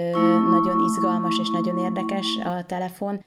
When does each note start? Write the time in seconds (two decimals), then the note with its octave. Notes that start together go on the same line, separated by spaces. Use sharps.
0.14 A3 E4 C#6